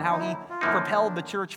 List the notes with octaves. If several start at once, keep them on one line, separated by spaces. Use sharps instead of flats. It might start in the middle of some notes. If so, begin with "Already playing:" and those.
Already playing: F#2 D3 F3 A#3
D#4
E4
F4
F#2 D3 F3 A#3 D#4 E4
D4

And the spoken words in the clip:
how he propelled the church